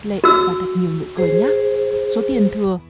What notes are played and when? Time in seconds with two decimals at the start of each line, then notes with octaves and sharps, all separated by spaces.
0.24 F#4 E6
1.17 G#4 C5